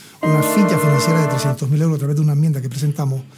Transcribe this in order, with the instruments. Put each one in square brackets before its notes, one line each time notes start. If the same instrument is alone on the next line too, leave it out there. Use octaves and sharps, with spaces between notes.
[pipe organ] A3 D4 [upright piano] D#4 [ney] A#4 [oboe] C6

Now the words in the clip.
una ficha financiera de 300.000 euros a través de una enmienda que presentamos